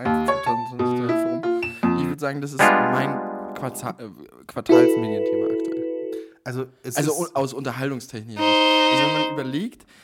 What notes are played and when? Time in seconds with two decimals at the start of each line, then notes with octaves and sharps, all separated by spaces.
0.05 D#2
0.28 C#5
0.46 A5
0.79 B2
1.09 E4
1.43 F4
1.63 E7
1.83 F2
2.59 G3 G#3 B3 D4 F4
4.69 E4 F#4 A4 B4
8.38 D#4 C5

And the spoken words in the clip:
1 2020 zur Hälfte rum. Ich würde sagen, das ist mein Quartal, äh, Quartalsmedienthema aktuell. Also, Also aus unterhaltungstechnischer Sicht. Also wenn man überlegt,